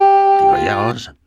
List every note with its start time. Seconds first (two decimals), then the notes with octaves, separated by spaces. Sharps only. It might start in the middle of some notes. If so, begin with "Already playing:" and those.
Already playing: G4
0.55 F4